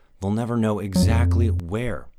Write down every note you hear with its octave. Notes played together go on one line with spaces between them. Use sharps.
F#3
F#2
F2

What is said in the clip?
they'll never know exactly where